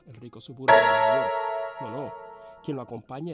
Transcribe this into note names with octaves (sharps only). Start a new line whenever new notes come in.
A4 A#4 C#5 E5 A#5 G#6